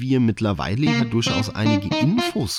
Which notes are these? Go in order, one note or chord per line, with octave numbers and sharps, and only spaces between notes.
A#3
C4
D4
D#4
F4